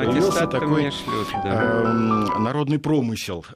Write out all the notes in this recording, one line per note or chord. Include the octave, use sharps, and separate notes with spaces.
F#2 E3 G3 B3 E6
D6
B5
C#6
G5
B2 F#3 B3 F#6
E6
D6
B5